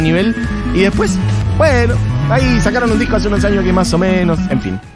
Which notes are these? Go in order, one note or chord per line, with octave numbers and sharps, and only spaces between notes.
B3
A#3
A#3
G#3
B3
A#3
G#3
F#3
G#2
F#2
F#2
G#2
B2
C#3
D#3
B3
C#4
B3
B3
A#3
G#3
G#3
F#3
G#3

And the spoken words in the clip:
nivel. Y después, bueno, ahí sacaron un disco hace unos años que más o menos, en fin,